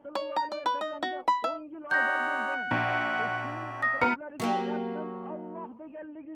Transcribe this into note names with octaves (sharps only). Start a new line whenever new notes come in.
C#5
A#5
D5
B4
D#5
F#4
B5
E5
D#4 G4 C#5 F#5 G6 A#6
A#1 F#4 E5
E5 D#6 A#6
B3 A#5 F6 C#7
F#3 A#3 G4